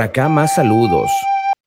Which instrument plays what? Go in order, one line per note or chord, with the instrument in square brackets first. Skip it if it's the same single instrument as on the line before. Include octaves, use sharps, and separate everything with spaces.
[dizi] G5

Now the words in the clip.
acá más saludos.